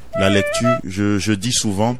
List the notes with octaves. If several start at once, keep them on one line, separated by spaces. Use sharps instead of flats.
E5
D5
E5
E5